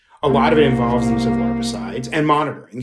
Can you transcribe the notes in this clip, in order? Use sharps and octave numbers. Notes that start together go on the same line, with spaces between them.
C2 A#3